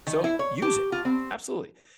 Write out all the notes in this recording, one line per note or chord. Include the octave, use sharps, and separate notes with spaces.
D#3
E4
C#5
G4
F4
C4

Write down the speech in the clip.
So yep. use it. Absolutely.